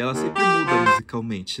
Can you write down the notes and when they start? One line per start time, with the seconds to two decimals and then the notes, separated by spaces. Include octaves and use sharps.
0.12 D#2
0.36 G4
0.66 F3
0.85 C5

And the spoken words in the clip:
ela sempre muda musicalmente,